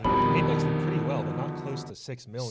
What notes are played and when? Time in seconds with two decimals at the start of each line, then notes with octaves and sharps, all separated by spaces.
0.05 F2 B2 D3 D#3 G3 A#4 B5